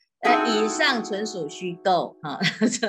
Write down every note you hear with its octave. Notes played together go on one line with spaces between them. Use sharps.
C4 D#4 E4 F#4 G#4 A4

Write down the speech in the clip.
呃，以上纯属虚构哈。